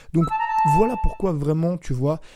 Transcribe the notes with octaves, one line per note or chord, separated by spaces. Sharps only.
E6
A5
A#5
A5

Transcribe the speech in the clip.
Donc voilà pourquoi vraiment, tu vois,